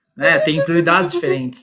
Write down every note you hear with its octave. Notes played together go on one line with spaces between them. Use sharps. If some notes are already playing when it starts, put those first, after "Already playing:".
C#5
C#5
D#5
C#5
C5
D#4
F4
F4
F#4